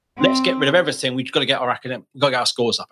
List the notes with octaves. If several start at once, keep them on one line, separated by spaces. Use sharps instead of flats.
C4